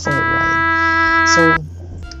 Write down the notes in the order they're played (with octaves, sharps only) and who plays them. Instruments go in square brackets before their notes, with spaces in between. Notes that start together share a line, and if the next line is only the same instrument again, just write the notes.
[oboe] E4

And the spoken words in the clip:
forward. So,